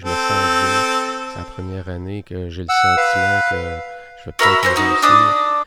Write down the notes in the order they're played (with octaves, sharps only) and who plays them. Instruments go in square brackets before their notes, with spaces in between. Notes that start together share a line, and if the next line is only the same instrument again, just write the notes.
[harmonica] C4 A4
[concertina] F#5 E6
B4 F5
[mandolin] F#4 A#4 E5 B5
F#4 A#4 C5
D#4 F#4
D4 D6 D#6